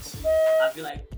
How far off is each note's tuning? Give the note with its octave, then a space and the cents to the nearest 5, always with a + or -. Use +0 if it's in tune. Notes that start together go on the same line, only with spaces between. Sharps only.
D#5 +35